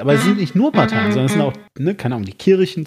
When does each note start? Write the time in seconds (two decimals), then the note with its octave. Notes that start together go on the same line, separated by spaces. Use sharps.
0.11 A3
0.20 B3
0.75 A3
0.92 A3
1.03 G#3
1.30 G#3